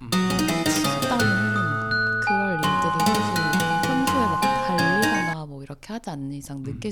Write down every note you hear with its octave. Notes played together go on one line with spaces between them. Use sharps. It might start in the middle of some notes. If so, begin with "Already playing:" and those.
F#3 F#4 D#6
C#4
D#4
E3 E4 C7
D#3 D#4
D#4
C#3 C#4 D#6
C3 C4
A2 A3 F#6
D#6
F#6
G#5
F#2 F#3 C6
G#3 G#5
A3
G#2 G#3
E3 F#6
F#3
E3
G#5
E3
F#2 F#3 C6
C3 C4 G#5
C#3 C#4 G#6
D#3 D#4
C#7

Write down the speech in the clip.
음, 음. 푹 땀을 흘리는 거. 그럴 일들이 사실 평소에 막 달리거나 뭐 이렇게 하지 않는 이상 느낄 음.